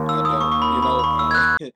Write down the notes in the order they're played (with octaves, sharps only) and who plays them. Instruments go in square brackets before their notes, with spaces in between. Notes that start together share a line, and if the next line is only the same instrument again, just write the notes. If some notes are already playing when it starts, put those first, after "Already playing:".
Already playing: [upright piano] D#2 A#3
[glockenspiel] E6
D#6
C#6
C#6
B5
B5
B5
C#6
E6
G#6
F#6